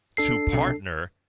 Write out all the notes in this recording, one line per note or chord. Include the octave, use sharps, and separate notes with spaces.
D4 A4 C7
B1 C3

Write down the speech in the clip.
to partner